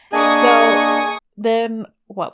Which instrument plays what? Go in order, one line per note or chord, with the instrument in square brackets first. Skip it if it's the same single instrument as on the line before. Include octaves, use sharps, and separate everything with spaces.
[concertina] A#3 D4 D#5 [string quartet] G#4 C#6 D#6 [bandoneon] G#5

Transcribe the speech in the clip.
So then what?